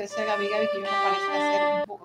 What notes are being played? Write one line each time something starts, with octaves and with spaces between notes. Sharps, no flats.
D5
G4
D4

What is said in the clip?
decía Gaby Gaby, que yo no parezca ser un poco,